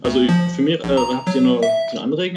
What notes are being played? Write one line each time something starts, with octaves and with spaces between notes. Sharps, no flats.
D2
F3
A#1
A#5
F#3
E5